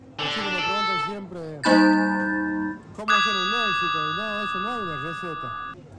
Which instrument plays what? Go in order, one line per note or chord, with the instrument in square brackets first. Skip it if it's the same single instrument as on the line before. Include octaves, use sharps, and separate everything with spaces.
[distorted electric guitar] D3
D4
A4
[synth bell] G3 A#3 D#4 B5 G6 A6
[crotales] D6 D#6 F#6 G#6